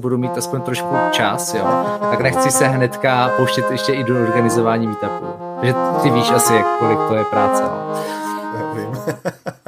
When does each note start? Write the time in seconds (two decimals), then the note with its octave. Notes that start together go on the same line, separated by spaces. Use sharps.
0.21 F3
0.39 F3
0.56 F3
0.75 F3
0.92 D#4
1.11 F3
1.29 F3
1.46 F3
1.64 C4
1.81 G#3
2.00 G#3
2.17 F2
2.35 C4
2.53 C4
2.71 G#3
2.89 G#3
3.07 G#3
3.25 C5
3.43 G#3
3.61 G#3
3.78 C5
3.96 C5
4.13 F4
4.32 D#3
4.49 F3
4.67 G#4
4.85 G#4
5.03 F3
5.20 F3
5.39 F3
5.56 C4
5.74 F3
5.93 D#3
6.10 A#3
6.28 G#4
6.45 F4
6.64 G#4
6.81 D#3
6.99 G#4
7.16 G#4
7.35 C4
7.52 G#3
7.71 D#3
7.88 G#3
8.07 D#4
8.24 G#3
8.42 D#4
8.59 D#3
8.78 G#2
8.95 G#3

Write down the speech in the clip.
budu mít aspoň trošku čas, jo, tak nechci se hnedka pouštět ještě i do organizování meetupu. Protože ty víš asi, jak, kolik to je práce, no. Vím.